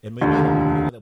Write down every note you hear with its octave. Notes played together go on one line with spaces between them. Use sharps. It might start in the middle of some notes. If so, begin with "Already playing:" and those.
F1 D#2 D3